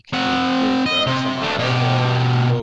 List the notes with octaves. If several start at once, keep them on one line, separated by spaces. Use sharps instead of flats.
C4 F#5
D#5
C3
A3 D4
B2 G4